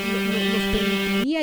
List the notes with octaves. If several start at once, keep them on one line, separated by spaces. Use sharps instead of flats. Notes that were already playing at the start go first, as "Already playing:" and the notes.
Already playing: G3
G3
G3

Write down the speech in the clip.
nos permitiría